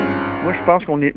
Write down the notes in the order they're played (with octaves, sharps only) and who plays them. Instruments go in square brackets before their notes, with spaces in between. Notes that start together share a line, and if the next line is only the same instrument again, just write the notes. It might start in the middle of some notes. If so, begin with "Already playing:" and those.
Already playing: [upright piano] G#1 G2 F3 G#3 C#4